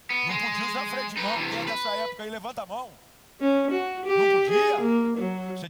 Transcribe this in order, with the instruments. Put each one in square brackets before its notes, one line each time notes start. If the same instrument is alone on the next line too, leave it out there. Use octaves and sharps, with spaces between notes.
[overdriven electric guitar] B3
G#3
D#4 B4
C3 E3
B4
[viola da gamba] C#4
F#4
G4
G#4
A#3
F#3